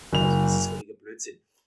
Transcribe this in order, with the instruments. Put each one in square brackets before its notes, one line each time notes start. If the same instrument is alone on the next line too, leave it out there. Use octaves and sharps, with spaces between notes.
[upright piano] F#1 F7